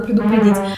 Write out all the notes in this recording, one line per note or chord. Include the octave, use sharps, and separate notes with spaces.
G#3
A3
G#3
G3